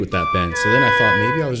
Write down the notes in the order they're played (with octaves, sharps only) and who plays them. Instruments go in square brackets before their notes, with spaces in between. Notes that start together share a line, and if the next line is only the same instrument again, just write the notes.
[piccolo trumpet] D6
[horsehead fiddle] B4 [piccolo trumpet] G#6